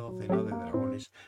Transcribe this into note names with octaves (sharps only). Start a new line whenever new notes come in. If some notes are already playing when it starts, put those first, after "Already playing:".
Already playing: A#2
F#3
F#3 A3 C4 G4
A#3
A2 C4